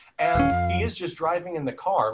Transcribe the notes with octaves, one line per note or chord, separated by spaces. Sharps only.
F5
D#1 C#4
F2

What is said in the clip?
And he is just driving in the car.